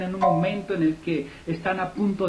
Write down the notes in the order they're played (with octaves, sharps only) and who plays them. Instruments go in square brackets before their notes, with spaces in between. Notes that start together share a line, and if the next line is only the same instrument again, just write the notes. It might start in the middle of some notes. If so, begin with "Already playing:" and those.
[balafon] D5 F5 F#5 B5 C6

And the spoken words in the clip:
en un momento en el que están a punto